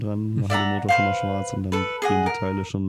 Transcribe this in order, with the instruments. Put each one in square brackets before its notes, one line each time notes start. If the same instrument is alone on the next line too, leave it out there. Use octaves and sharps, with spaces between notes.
[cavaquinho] D5 E5 F#5 A#5
B4 C5 F5
A4 B4
G#4 D#5 F#5
A#4